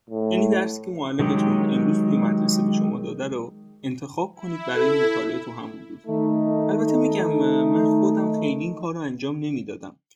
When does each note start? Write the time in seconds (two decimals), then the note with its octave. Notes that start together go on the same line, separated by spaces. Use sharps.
0.10 A2
1.19 D#3 F#3 G#3 G4
4.35 E4
4.75 A4
6.07 D#3 A3 D#4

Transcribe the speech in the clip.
یعنی درسی که معلمتون امروز توی مدرسه به شما داده رو انتخاب کنید برای مطالعه تو همون روز. البته میگم من خودم خیلی این کار رو انجام نمی‌دادم.